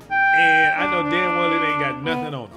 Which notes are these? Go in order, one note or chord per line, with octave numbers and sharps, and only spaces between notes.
G5
D4
D4
B3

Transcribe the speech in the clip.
and I know damn well it ain't got nothing on it.